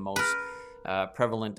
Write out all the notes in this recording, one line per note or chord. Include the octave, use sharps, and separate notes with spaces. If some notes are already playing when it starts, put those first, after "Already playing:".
A#4 B4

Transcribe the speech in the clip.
most uh, prevalent